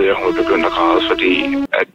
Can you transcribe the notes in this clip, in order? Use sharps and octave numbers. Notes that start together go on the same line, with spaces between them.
E4
C#4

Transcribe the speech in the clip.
jeg, at hun er begyndt at græde, fordi at